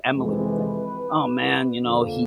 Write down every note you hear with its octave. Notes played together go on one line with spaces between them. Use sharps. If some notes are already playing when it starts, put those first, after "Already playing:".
F2 C3 E3 G#3 B4
F2 D3 F3 A#3